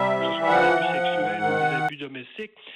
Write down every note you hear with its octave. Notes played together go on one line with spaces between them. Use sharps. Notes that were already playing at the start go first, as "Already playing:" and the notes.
Already playing: C3 G3 E5
E3
F3 F#5
F3
G#2
D#3